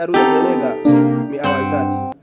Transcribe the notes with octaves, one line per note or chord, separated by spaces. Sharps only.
B3 C4 D#4 G4 A4
C3 A#3 D4
G2 C4 C5 F#5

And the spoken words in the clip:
aruuda seenee gaa mi'aawaa isaati